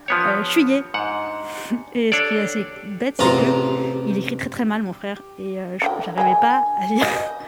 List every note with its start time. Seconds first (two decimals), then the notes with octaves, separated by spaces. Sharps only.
0.08 F3 B3 C#5
0.94 G#2 F#5
2.12 D4 A4 C#5 D5
3.19 A1 E2 C3 F4 A#5 D#6
5.82 D3 A3 G5
6.18 G#3 B4 G5 G#5
7.01 F#4 D#5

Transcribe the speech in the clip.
euh, Je suis gay. Et ce qui est assez bête, c'est que il écrit très très mal, mon frère. Et j'arrivais pas à lire.